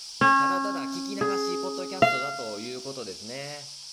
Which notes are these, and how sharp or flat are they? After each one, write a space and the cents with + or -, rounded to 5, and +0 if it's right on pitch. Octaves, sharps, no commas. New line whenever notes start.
C#4 -30
G#4 +10
F5 -20